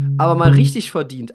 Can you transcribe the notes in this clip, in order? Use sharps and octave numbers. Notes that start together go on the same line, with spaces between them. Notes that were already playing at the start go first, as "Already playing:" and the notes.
Already playing: C#3
C#3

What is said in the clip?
aber mal richtig verdient.